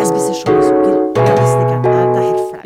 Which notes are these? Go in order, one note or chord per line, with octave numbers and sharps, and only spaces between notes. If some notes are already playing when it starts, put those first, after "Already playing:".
Already playing: C#3 E4 B4 F#5 A5
C#3 D#4 F#4 A4 C#5 F#5
B2 G#4 B4 E5 G#5
C#3
B2
F#4 A4 D#5 G#5